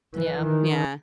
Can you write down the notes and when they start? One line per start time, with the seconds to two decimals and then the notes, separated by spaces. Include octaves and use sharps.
0.15 E3
0.43 D#3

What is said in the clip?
Yeah, Yeah.